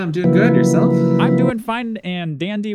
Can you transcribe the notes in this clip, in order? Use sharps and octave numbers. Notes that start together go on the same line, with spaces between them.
C#3 F3 F#3 A#3 E4 B4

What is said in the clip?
I'm doing good. Yourself? I'm doing fine and dandy.